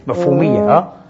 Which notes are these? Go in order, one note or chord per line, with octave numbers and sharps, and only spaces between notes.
F3
G#3